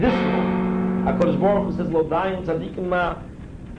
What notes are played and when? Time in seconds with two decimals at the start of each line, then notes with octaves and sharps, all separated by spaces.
0.06 A#2 F#3 A4 C5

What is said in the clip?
this world. HaKadosh Baruch Hu says, Lo dayim tzadikim ma